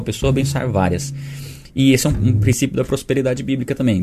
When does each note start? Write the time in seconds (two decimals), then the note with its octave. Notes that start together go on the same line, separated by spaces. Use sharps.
0.22 E2 C#3
2.10 F2 G#2